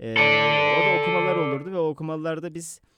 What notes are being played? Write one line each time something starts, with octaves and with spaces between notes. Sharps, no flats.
A4 D5